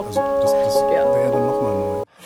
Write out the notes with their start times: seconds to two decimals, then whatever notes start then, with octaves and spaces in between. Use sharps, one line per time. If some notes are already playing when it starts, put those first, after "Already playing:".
Already playing: G#3
0.16 C#4 G#4 C#5
0.45 G#3
0.75 C#4 G#4 C#5
1.04 B3
1.33 D#4 G#4
1.62 B3